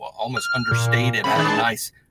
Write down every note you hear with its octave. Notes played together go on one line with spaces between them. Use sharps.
F6
A#2
C#3 C4 B5
D#3 G#3 D4
A5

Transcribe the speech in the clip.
almost understated, had a nice